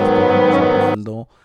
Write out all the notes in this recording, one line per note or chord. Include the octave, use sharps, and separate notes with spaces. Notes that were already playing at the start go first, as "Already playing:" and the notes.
Already playing: G#2 D#3 F#3 B3
C#4
B3